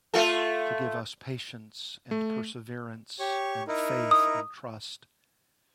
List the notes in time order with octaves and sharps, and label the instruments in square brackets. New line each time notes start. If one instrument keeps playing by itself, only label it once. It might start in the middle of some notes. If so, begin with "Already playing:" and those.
[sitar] A3 F4 A4
[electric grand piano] A3
[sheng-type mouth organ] G4 C#5 C#6
D#4 E4 A#4
[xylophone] D#6